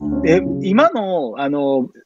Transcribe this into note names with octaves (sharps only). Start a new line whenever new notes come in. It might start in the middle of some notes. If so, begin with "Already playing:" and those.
Already playing: D2
C#4
F#3
C#3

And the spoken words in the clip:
え、今の、あの、